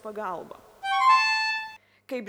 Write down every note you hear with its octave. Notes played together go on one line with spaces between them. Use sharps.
G5
C#6
C6
A5